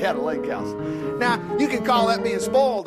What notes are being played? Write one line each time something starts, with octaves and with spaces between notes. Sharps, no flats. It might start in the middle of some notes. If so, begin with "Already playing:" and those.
Already playing: A3
B3
C#3
G#2
D#3
C#3
F3
G#4
A3
G3
A#4
A3